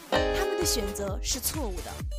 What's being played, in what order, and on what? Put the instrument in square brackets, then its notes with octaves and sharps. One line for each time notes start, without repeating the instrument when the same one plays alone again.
[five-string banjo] C4 D#4 D5 [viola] G#4